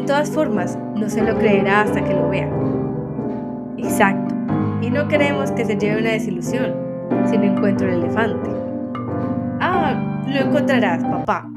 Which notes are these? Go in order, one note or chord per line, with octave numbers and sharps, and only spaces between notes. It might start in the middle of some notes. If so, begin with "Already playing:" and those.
Already playing: D3 G3 B3 F4 G4
G#4
B4
G#4
C5
B2 B3 D4 F4 B4
G#4
D2 C3 G3 C4 G4
G#4
G4
G#4
F2 D3 G#3 B4
D5
G#4
B4
G#4
C2 C3 D#3 G#3 G4
G4
B4
B2 G#3 D4 F4
B2 G3 D4 F4
G#2 D#3 G#3 G#4
B4
D3 G3 D4 F4 G#4
G#4
G4
G#4
D#2 D#3 B3 D#4 B4
C3 F3 G#3
B2 G3 D4 F4
G2 F3 B3
G4
G#4
B4
B2 G#3 D4 F4 C5
G2 D3 F3 B3 F4
D2 D3 G3 G5
B2 G3 C4
C3 D#3 B3 D4 G5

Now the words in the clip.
todas formas, no se lo creerá hasta que lo vea. Exacto. Y no queremos que se lleve una desilusión si no encuentro el elefante. Ah, lo encontrarás, papá.